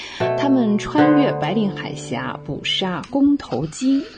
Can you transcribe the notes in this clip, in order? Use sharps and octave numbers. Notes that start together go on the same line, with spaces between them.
B2 A3
D3 B3 C5